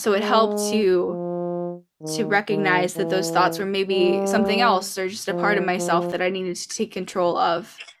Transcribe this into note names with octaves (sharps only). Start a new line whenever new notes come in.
G#3
F3
D#3
D#3
E3
G3
F3
F3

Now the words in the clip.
So it helped to to recognize that those thoughts were maybe something else or just a part of myself that I needed to take control of.